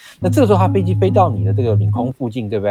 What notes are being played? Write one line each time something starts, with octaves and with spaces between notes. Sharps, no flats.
G#2 B3
G#2
C#4
G#2
G#2 B3
G#2
G#2
B3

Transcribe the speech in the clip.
那这个时候它飞机飞到你的这个领空附近，对不对？